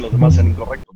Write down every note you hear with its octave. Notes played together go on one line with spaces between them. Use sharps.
B2
D#3
F2